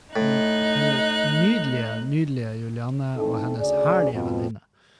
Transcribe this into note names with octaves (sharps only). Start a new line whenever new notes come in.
A2 D#4 F#6
E3 A3 C4 D#4 A4
D2 C#3 G#4 D5
F2 B2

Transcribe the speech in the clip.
hun nydelige, nydelige Julianne og hennes herlige venninne